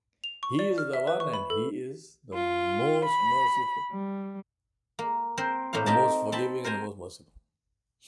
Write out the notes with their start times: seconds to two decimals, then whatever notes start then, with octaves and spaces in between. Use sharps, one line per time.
0.24 F7
0.43 C#6
0.59 D5
0.78 F6
0.93 E5
1.07 B4
1.20 C#6
1.34 B5
1.50 A4
2.33 F4
3.04 B5
3.90 G3
4.99 A#3
5.38 C4 A#4 C5
5.73 A2 A#3 C5 F5
5.86 C4 D#4 G4 A#4 A5
6.32 C4 A5 B5
6.64 A#4 C5 G#5 A#5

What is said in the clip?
He is the one and He is the most merciful the most forgiving and the most merciful.